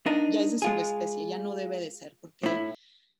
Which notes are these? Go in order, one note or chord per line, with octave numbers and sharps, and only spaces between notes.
D4 D#4 A#4
G#3 F4 G#4
A2 E4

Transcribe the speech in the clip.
ya es de subespecie, ya no debe de ser, porque